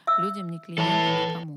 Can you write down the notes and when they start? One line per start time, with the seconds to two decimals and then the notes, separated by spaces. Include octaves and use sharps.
0.07 E5 E6
0.78 E3 A4 C#5 A5